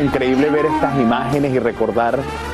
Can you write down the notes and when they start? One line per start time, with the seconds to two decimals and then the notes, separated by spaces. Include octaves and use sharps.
0.06 C#4
0.12 C4
0.23 C4
0.35 C4
0.46 C#4
0.57 F4
0.69 D#4
0.80 C#4
0.90 A#3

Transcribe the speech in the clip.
Increíble ver estas imágenes y recordar